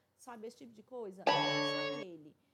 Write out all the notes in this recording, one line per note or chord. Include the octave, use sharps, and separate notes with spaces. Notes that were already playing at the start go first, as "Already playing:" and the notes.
D3 C#5 A5 B5